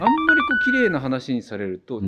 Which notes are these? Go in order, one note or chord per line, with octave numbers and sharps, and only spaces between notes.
A#5
D6
F#6
D6
F#6